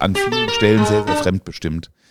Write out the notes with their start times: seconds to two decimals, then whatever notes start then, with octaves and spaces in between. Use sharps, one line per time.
0.15 G4
0.32 A4
0.48 A#4
0.77 G#3
1.07 D4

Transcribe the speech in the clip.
an vielen Stellen sehr, sehr fremdbestimmt.